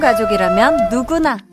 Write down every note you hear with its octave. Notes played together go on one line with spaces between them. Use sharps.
E5